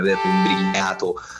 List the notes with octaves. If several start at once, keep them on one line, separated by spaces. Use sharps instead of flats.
G4 A4 A5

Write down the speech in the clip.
averlo imbrigliato